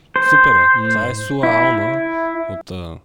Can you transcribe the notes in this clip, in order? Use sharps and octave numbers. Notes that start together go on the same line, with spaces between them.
C5
E4